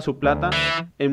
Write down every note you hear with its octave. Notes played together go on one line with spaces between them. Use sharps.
D2
E3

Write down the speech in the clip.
su plata en